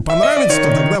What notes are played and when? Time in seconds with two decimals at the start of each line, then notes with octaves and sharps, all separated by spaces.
0.10 E5
0.23 D#5
0.37 D5
0.49 D#3 C#5
0.70 D#3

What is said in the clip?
понравится, то тогда